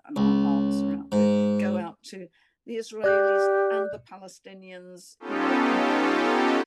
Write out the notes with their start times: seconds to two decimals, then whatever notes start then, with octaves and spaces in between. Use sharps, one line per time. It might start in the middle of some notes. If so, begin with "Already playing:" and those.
0.16 C#2
1.12 G#2
3.04 G4 D5 F#6 G6
5.20 B3 C#4 D#4 F4 G4 A4